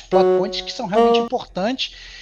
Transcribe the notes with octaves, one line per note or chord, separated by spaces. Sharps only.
F#3
A#3